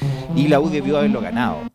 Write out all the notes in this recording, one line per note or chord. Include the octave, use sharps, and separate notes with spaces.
C#3
C3
E3
F3
F#3
G3
G#3
A#3
A3
A#3
A3
A#3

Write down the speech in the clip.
y la U debió haberlo ganado.